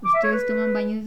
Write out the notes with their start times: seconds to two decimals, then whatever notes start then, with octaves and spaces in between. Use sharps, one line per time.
0.05 D6
0.14 E5
0.23 C#5
0.31 B4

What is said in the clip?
ustedes toman baños